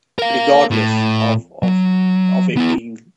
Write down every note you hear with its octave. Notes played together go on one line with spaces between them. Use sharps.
A#4 F5
A2
F#3
B3 E4